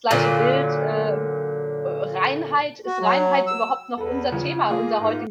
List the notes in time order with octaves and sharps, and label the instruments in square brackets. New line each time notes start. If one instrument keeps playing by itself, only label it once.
[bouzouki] A#2 D3 F#3
[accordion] F#4
F#3
E6
[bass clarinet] E2 [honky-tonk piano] A4 B4
[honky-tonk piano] C#3 F3 C#4
[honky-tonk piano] A#3 F4 [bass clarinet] G#4
[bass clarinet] G#2